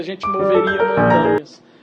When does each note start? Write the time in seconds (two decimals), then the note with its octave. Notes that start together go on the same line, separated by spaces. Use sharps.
0.23 D6
0.39 G3
0.54 A4
0.67 G6
0.80 A#4
0.97 A#1
1.10 A#5
1.25 G#4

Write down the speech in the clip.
gente moveria montanhas.